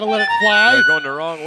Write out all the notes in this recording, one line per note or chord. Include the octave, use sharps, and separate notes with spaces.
G5
A6
A#5
A#6
F#6